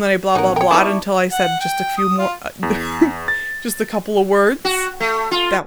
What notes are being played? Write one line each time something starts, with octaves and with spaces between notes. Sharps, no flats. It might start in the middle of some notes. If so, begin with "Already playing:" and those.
A#1 B3 C#4 D#4 A#4 F#5
A#4 C#5 G5
B3 D#4 E4 B4 D5 A5 C#6 D6
F#5
G5
D#6
F4
E2
A6
F#4
A3
F4